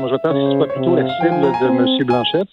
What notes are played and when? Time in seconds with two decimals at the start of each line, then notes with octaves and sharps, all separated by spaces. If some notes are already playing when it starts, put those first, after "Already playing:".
Already playing: E5
0.30 C#3 C#5
0.46 C5
0.70 C#5
0.76 C3 E5
0.87 E5
0.98 F5
1.09 F5
1.20 F3 G5
1.32 G#5
1.43 A#5
1.54 G#5
1.65 C4
2.10 G#5